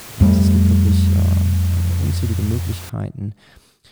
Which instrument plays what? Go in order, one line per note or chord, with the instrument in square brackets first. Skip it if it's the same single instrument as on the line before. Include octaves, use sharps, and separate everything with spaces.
[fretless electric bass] F2 G3 A3